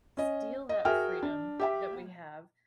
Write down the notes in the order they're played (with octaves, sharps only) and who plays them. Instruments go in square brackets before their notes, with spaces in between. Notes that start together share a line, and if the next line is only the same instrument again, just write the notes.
[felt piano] C#4 D#5
D#5
F#4 G#4 A#4 E5 G5 F6
D4
G4 E5 G5